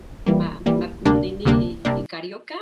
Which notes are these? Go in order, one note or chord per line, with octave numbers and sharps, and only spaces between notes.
E3 G3 A#3
E3 G3 A#3
D2 C3 G3 A#3 D4
D2 C3 G3 A#3 D4
C3 G3 A#3 D4